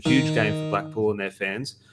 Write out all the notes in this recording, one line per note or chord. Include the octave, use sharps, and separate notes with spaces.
D#3